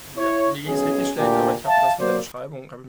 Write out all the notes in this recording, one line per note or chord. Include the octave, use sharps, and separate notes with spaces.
E4 C#5
B1 C#4 G#4
D2 A#2 D4 G4
E5 F5 A5
F#3 A#3 C5 D5